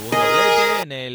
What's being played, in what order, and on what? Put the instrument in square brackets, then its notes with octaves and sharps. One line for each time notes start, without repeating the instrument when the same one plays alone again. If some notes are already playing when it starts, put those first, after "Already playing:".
[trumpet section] G#4 [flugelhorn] A#4 [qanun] D#5